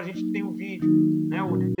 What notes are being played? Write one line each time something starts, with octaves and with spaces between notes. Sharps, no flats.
F#3 A#3 D#4
D#3 F#3 A#3 D#4 F#4
A#2 F#3 C#4 F#4 A#4